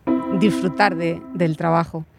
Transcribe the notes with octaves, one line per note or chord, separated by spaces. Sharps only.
C4 E4